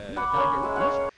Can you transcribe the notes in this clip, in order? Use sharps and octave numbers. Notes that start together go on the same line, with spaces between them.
F#5 B5 D6
A#3 C#4
G#3 E5
C#5 F5 F#5